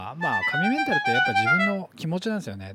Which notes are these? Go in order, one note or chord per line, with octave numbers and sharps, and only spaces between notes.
A5
A5
B5
F#5
G5
G5
G#5
G5
F#5
G5
G5
F5
E5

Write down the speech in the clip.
まあ、神メンタルってやっぱ自分の気持ちなんですよね。